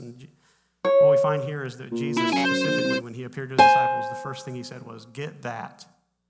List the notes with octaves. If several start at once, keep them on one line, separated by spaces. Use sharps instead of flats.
C#5
A#2
E4
F#2 F5 G#5
C5
A#1
C2
C5 G#5